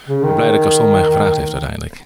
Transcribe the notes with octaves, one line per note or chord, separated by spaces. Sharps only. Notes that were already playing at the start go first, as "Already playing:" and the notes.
C#3
D#3